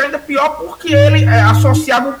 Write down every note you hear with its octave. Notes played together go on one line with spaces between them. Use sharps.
G#2